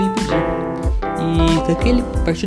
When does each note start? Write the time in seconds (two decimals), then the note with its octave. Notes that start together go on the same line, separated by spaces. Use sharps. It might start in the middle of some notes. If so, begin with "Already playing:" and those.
Already playing: A4
0.29 F2 C3 E3
1.02 G2 E3 G4
1.39 E4
1.57 C4
1.75 G2 E3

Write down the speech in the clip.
ele pedir. E daquele a partir